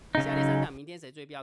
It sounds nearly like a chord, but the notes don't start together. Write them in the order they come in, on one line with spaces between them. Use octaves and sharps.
D#4 C#3 C#4 F#3